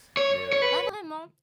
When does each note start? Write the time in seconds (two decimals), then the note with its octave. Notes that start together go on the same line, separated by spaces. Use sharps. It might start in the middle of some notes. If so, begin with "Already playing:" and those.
0.17 C#5
0.53 C#5
0.62 B4